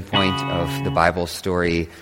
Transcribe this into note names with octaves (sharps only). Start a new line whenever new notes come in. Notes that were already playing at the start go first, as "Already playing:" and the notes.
C#3 F#4 B5 D#6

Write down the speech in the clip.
point of the Bible's story